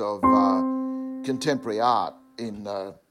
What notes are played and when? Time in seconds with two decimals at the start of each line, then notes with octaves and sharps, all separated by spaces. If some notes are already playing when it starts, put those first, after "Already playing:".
0.23 C4 C6